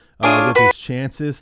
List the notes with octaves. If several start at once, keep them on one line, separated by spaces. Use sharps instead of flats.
D4 F4 G#4 C#5
F#4 B4